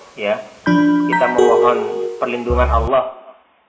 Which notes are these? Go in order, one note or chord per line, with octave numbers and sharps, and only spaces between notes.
F3 D4 B5 G6
A#5 G6 B6
F#4 G#4 A#4
C#2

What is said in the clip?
ya, kita memohon perlindungan Allah